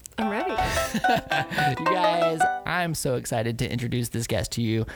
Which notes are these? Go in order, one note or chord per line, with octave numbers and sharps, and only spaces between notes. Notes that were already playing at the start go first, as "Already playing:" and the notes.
A3 G5
F#5
A3
F#5
C4 E5
C4 F#5
E3 G5
B3 F#5
B4
D#4 C5
D#5
B3
E5
G3 F#5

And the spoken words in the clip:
I'm ready. You guys, I'm so excited to introduce this guest to you.